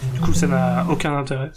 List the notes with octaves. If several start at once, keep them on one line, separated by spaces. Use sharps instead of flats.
C3
B2
E3
F#2
F3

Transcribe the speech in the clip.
Du coup ça n'a aucun intérêt.